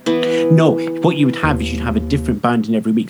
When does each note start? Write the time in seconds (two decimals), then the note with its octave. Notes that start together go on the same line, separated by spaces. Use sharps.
0.06 E3 B3
1.43 D#2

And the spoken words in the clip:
No, what you would have is you'd have a different band in every week.